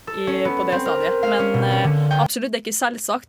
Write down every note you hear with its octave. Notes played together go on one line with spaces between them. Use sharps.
A4
C#4
B3
C4
A#4
F5
C#4
B2
C#4
D3
G5